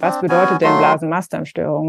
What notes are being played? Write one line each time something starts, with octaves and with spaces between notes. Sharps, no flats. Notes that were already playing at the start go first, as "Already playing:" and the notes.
C4 D4
B3 C#4 F#4 G#5
F#3 A3 F4 C6